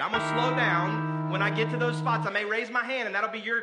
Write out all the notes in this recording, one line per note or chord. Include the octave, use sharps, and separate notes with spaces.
D#3 E4 G4 A#4